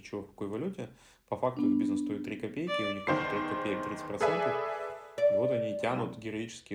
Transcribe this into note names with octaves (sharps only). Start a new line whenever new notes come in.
B3 D4
D5
E2 D#3 C5 C6 C7
G#4 A4 B4 D5 E5 G#5
D5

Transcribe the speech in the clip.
чего, в какой валюте. По факту их бизнес стоит 3 копейки, у них этих 3 копеек 30%. И вот они тянут героически